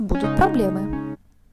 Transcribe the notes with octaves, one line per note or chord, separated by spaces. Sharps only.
C#4
C#3 G#3 D#4
C#4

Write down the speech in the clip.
будут проблемы.